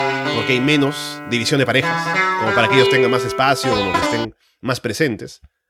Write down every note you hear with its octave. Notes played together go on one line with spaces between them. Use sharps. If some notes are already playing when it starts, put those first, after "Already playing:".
Already playing: C3
D3
E3
E3
F#3
G3
G3
A3
C4
B3
E4
D4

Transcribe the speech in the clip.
porque hay menos división de parejas, como para que ellos tengan más espacio, como que estén más presentes.